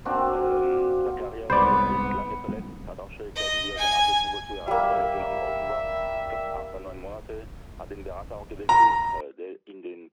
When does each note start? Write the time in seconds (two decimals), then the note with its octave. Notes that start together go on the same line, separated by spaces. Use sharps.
0.05 A#3 C4 D4 F#4
1.50 C2 G#2 B3 C5 D5 B5
3.36 D#5
3.78 G#5
4.68 G3 A#3 E5
8.69 A#5